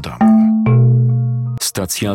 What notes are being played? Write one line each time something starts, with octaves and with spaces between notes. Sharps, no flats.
A3
B2